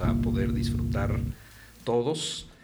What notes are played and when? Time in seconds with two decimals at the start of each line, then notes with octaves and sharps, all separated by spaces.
0.03 G1 C2 A#2 A#3